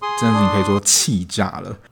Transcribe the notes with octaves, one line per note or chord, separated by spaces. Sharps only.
G#4 C6 D#6
D4